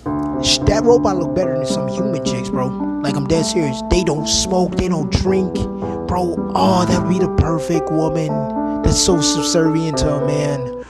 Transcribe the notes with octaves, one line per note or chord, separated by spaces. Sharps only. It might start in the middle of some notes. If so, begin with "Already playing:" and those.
D2
C3
D2
D2
C3
C3
G3
C3
G3
G3
D4
G3
A3
A3
E4
A3
F#3
F#3
G3
E2
G3
E2
E2
G3
A2
G3
G4
C4
G4
C4
A3
D4
A4
D4
A4
A4
C3
B3
B3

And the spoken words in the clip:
That robot looked better than some human chicks, bro. Like I'm dead serious. They don't smoke, they don't drink, bro. Oh, that'd be the perfect woman that's so subservient to a man.